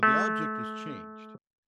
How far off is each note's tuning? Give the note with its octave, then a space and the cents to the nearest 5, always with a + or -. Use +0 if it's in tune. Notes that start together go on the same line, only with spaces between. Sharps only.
A3 -25